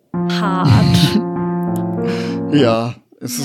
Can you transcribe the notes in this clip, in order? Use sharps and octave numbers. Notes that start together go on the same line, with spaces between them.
F3
C#4
F3
F3
F3
A2
A#3
C#4
A2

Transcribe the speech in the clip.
hart. Ja, es Ja.